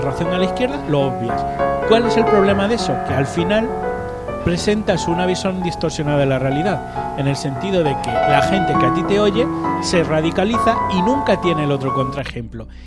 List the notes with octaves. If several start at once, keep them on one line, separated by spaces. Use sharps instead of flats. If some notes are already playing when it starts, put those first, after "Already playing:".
Already playing: B1 F#3 A4 B4
B1
C#5
F#3
C#3
F#3
C#2
C#2 C#5
B4
C#3
A4
C#2
G#4
A1
F#3
A1
A1 A4
F#3
B4
A2
E1 D5
E2
E1
A5
G#5
F#5
E1 E5
E1
G#5
E1
B1
B1
F#5
B1
B1 G#5
B1
B1
F#1 G#5
F#5
F#1 E5
F#5
E5
E3
F#5
E3 C#6
F#1
E3
F#2 B5
F#2
F#2
G#1 C#6
B5
G#1
A5
G#1
F#3 C#6
C#3
C#6
C#3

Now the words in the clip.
razón a la izquierda, lo obvias. ¿Cuál es el problema de eso? Que al final presentas una visión distorsionada de la realidad, en el sentido de que la gente que a ti te oye se radicaliza y nunca tiene el otro contraejemplo.